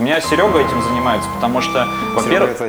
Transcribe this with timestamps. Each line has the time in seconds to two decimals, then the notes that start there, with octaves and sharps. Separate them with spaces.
0.24 E2 C6
0.46 E2
0.68 C3
0.90 E2
1.13 C2
1.35 C2
1.57 E3 D6
1.79 C2
2.01 A3
2.23 A3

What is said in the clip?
меня Серега этим занимается, потому что, во-первых, твой